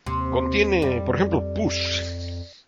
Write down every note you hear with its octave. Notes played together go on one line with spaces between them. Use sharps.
D#2 C3
F2 G3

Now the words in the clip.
contiene, por ejemplo, pus.